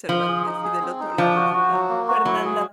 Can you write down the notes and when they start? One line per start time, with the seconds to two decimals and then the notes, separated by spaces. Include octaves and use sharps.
0.09 F3 C5
0.28 G#4
0.46 D#4
0.64 G#4
0.82 C4
1.00 D#4
1.18 F3 D4
1.36 F#4
1.53 F#4
1.72 F#3
1.89 A#3
2.08 F#4
2.25 F#3 E4
2.45 G#4